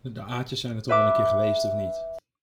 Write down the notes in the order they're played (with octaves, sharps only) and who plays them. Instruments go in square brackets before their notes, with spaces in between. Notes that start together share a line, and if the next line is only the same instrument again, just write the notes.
[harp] B4 E5 D6